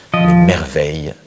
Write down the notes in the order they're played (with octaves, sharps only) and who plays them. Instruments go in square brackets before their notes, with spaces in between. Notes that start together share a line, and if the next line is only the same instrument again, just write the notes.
[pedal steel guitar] F3 D#5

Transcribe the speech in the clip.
les merveilles